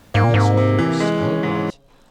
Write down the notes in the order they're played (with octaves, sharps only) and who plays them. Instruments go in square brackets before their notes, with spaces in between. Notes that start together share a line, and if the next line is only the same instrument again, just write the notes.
[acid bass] G#2 [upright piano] A#3
[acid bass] A#2
[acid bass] G#2 [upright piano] C3
[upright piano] C3
E3
G#3
C#4
G#2